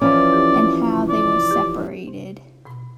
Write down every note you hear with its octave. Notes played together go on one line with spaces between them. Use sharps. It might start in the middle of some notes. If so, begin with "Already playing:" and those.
E3 F3 C#4 D5
D5